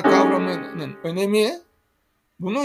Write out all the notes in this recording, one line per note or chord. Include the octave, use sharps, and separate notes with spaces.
G#3 C#4 D#4 G4 A4 D#5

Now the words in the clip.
kavramının önemi bunun